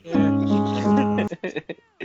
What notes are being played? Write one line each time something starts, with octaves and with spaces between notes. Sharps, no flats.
G#2 C#4
G#3
G#3